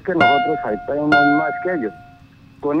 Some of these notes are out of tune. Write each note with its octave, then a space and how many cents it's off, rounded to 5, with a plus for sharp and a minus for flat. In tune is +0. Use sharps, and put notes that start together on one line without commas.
F5 +30
F5 +30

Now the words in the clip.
que nosotros sabemos más que ellos. Con